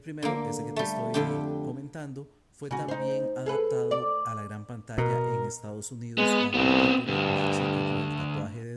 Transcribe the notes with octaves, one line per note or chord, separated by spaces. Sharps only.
D3 A#3
G3 A3
F2 D3 G4
C#3 F#4
D#4 C5
G#4 A4 B4
D5
B2 A#4
G#3 B3
C2 B3 C4
D2 G2